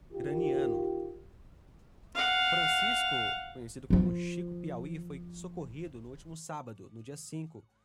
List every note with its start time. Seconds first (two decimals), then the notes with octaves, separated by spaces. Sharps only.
0.12 D#3 F4 G4
2.15 F5 F#5
3.90 F3 F4